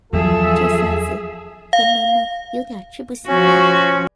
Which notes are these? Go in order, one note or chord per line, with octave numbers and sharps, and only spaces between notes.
E2 F3 F#3 F4 G#4 A4 E5
F5
F3 C#4 F#4